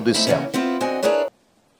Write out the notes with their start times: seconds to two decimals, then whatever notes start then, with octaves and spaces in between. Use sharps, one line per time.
0.14 A3 C4 D#4 E4
0.27 C#3 E3 A#3 B3 C#4
0.54 B3 C4 E4 F4
0.80 D3 C4 F#4 D#5 G#5
1.03 D4 E4 G#4 A#4 B4 C#5